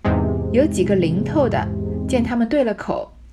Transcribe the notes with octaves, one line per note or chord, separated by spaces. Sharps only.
E2 G#2 C3 G#3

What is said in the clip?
有几个灵透的，见他们对了口，